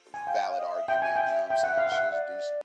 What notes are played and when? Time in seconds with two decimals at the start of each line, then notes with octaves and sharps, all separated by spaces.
0.14 G#5
0.27 F5 G5
0.42 F5
0.57 D#5
0.73 E5
0.88 E5 G5
1.02 G#5
1.16 G5
1.50 G5
1.63 F#5
1.78 F5
1.92 F#5
2.11 D5